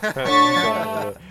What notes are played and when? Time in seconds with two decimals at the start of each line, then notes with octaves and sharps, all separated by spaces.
0.24 D4 F#4 C#5 C#6 A6 B6
0.64 A3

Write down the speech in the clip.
Да,